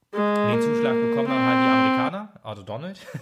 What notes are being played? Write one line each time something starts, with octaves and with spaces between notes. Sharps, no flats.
G#3
A#3
C4